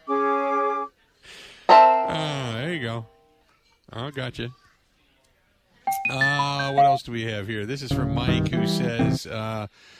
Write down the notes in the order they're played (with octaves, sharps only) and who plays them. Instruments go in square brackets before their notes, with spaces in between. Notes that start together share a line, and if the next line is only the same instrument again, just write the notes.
[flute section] C#4 G#4 D6
[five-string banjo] C4 A#4 C5 E5 A5
[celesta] G5
D#7
A6
B5
G6
F5
[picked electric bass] D1 C#3
C2 G2 D#3
E3 G3
D1 C3 E3 C4